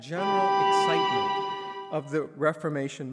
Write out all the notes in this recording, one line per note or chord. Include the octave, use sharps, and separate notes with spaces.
G4 B5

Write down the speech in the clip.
general excitement of the Reformation